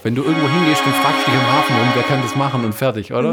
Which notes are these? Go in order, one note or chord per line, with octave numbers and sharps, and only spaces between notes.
C#4 D#4 G#4 F#5 C#6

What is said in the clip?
Wenn du irgendwo hingehst und fragst dich am Hafen rum, wer kann das machen und fertig, oder?